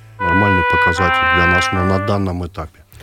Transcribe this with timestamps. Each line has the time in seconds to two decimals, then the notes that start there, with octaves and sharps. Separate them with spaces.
0.21 B4
0.98 C4
1.75 D4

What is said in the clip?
нормальный показатель для нас на, на данном этапе.